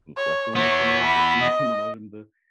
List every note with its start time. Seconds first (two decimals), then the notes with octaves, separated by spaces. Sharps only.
0.16 C#5
0.56 E3 B3 C#5
1.04 B5
1.42 D#5